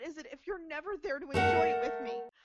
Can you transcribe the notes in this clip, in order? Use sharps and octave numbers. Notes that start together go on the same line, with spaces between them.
A3 A#4 F#5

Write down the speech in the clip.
is it if you're never there to enjoy it with me?